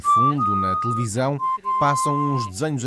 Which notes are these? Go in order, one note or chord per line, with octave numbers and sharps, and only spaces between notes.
D6
D#6
C6
C6